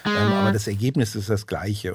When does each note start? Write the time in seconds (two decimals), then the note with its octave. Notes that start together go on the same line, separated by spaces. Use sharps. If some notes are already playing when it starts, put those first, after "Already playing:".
0.06 G#3
0.27 G3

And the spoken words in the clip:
Ähm, aber das Ergebnis ist das gleiche.